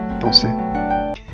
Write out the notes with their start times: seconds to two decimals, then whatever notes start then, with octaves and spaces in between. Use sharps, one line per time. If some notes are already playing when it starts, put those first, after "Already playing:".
Already playing: F#3 A3 F#5
0.09 C4
0.25 B2 G5
0.42 A3
0.58 F#3
0.74 D4 F#5
0.90 G5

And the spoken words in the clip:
pensais.